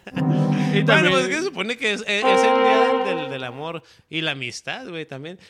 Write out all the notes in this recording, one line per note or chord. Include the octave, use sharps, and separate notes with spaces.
D3 D#3 F#3 G3 B3 C4
C4 A#4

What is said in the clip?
Y Bueno, pues es que se supone que es, es- es el día del, del, del amor y la amistad, güey, también.